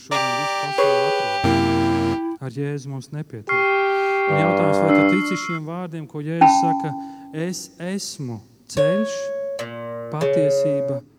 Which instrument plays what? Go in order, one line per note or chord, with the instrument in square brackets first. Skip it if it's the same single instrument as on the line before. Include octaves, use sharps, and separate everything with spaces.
[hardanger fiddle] G4 [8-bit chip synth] D5 A#5 D6
[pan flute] G#4 [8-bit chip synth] B4 [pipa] C#5
[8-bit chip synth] F#2 C3 A#3 [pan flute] E4
[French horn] G4 [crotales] C#6 F6 C7
[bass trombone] G2
[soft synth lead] D4 [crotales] E6 C7
[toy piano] C#4 G5 A5 B5
[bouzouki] C#5
A#2
C#3